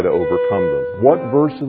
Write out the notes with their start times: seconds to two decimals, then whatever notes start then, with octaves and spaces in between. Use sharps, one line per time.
0.10 B4
1.07 C4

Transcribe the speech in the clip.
to overcome them? What verse of